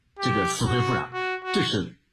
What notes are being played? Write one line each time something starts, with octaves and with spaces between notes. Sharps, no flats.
G4
F#4
F#4
F#4